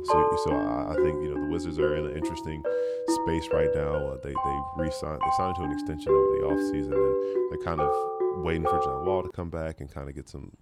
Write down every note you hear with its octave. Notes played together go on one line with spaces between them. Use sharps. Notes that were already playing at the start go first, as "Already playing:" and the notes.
Already playing: F#4
A4 D5 A5 C6
D4
F#4 C5
D4
F#4 C5
E4
B4 D5
E4
B4 D5
C5
G5 C6
C5
G5 C6
D4
G4 B4
D4
G4 B4
F#4
A4 C5 G5 D6
F#4
A4 C5 G5 D6
F#4